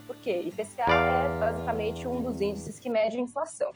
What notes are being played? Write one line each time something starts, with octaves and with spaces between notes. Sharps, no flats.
E2 D5 F5